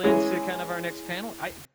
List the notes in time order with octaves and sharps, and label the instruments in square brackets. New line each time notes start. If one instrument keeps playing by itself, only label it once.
[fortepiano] E3 G#3 C#4